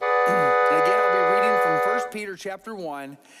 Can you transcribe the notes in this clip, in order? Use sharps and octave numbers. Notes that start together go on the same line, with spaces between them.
G#4 B4 D5 F#5